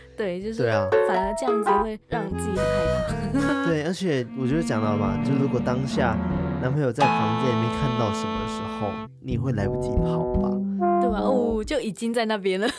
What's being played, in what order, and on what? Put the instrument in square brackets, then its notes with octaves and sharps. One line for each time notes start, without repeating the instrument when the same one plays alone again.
[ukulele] C#5
F#4 A4 C5 C#5
E5 A#5
E4 G#4
F4 G4 G#4 B5
[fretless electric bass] E3 [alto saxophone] A4
[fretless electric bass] F2 [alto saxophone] G#4
[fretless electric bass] G1 [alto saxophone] B4 [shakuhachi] D#5
[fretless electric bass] B1
[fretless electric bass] D#1 D#2 A3 [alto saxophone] A#3
[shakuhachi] C#4 [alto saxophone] B4
[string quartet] A#3
[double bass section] D3
[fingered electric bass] B2 F#3
D2 G3
[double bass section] E2 F3 F#3 [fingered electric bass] A3
[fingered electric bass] D3 C#4
[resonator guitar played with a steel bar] E2 G#5 [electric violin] A3
[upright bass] F#1
[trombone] B2
[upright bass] E3
G3
[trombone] F4
G#2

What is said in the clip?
对，就是对啊，反而这样子会让自己很害怕。对，而且我觉得讲到了嘛，就是如果当下男朋友在房间里面看到什么时候，你会来不及跑吧？对吧？哦，就已经在那边了。